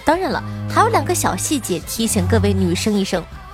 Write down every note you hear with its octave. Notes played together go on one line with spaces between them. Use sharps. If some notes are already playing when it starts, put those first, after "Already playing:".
G#2
F#2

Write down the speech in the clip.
当然了，还有两个小细节提醒各位女生一声：